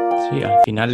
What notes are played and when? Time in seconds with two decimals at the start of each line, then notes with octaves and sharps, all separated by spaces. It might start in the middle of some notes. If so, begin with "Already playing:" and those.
Already playing: A#3 F4 A#4 D5
0.11 G5
0.45 F5